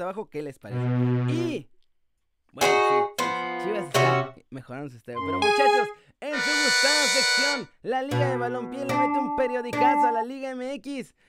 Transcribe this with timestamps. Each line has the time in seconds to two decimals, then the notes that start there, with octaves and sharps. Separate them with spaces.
0.69 B2
2.61 D#4 E4 F#4 G#4
3.19 F3 B3
3.94 C3 C#4 F#4 E5
5.15 F#2 C6
5.42 G#4 G#5
6.34 A#4 B4 D5 F#5
8.11 B2
8.89 D4
9.73 D4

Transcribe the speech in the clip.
abajo qué les parece. Y bueno, sí, sí, sí. Chivas está mejorando su estadio. Pero muchachos, en su gustada sección, la Liga de Balompié le mete un periodicazo a la Liga MX.